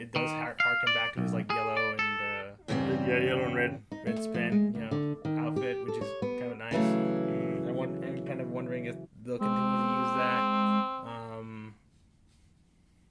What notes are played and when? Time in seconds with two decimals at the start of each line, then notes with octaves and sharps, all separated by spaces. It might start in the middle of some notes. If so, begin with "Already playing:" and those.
0.16 D#3
0.60 F5
0.87 D5
1.18 B1
1.50 G#4
1.77 D5
1.99 A4
2.68 E2 G2 C#3 G3 C4
3.92 D#4
4.07 A3
4.34 F3
4.52 G#3
4.75 D2
4.91 D3
5.25 D#3
5.56 G4
5.88 A4
6.01 C#5
6.22 B3
6.71 C#3 E3 F#3 A3
9.41 G#3 C4